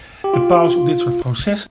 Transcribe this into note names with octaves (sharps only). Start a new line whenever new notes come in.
G4
F4
F4
F4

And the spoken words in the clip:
de paus op dit soort processen.